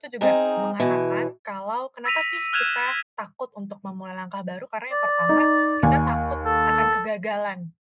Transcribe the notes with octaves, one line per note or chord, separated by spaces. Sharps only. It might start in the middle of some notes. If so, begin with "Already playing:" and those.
C4 D#4 G#4 A#4
B2 E3
E6 A#6 B6 D#7 F7
F6 F#6 G#6 E7 F7
D5
D#4
D#2 G#5
A4